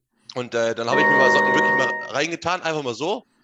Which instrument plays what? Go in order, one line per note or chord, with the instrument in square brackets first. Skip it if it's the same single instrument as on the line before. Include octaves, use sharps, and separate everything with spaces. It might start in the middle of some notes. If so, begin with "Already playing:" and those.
[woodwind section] D#2 B2 G#3 F#4 A#5